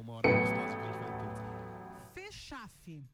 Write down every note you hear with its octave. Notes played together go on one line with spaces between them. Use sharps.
A1 F#3 A3 B3 G5 C#7